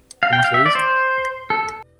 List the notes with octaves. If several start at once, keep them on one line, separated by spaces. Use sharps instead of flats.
F5
G5
F5
E5
D5
C5
A4